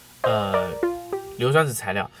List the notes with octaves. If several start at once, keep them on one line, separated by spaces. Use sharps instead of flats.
C5 D#5
A#4 D5
F4
G4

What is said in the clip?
呃硫酸纸材料。